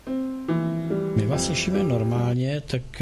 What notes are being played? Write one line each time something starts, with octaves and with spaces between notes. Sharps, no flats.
C4
E3
G3
F2
G4
G3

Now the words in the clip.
My vás slyšíme normálně, tak...